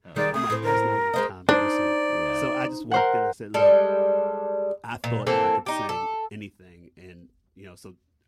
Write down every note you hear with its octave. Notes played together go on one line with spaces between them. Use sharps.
D#3 G3 G#3 D5
A3 D#6
A2 C4
A#4
G#3 C4 D#5
D4 D#4 C5 D5
A#4 C5 F#5
G3 G#3 A4
A#2
E3 A#3 C4 A4
D#4 G4
A4